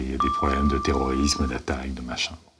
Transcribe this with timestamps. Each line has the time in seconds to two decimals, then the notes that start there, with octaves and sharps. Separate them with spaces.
0.20 D6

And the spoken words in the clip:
des problèmes de terrorisme, d'attaque, de machin.